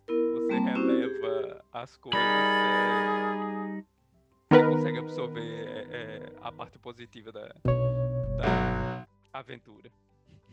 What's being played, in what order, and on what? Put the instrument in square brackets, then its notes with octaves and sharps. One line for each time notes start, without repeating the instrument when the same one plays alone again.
[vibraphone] B3 E4 A#4
G3 A#3 C4 A5
C4 C#4 E4 F#4 G4 C5
G4 G#4
[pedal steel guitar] G3 D#4 [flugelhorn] G#4 [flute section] A#4 D5 G#6 [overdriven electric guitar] B5
[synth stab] D#3 B3 A#4 B4
[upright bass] B1 D4 [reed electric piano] B2 C#5
[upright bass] F#1 G2
[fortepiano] B1 F#3